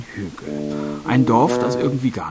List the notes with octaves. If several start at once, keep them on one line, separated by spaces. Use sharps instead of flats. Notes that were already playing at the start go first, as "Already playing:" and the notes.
D2
D#3
B2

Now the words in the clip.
Hügel. Ein Dorf, das irgendwie gar